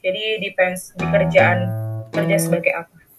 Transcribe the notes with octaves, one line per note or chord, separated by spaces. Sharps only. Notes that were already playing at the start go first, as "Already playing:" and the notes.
E2
A2
E3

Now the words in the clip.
Jadi depends di kerjaan kerja sebagai apa.